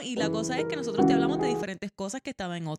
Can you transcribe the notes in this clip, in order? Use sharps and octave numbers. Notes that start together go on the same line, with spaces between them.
F#2 C#3 E3 B4
A#4
C#2 C#3 E3 F#4
G#4